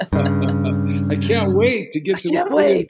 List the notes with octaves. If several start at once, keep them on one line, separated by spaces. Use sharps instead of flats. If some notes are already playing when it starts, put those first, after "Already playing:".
G2 C#3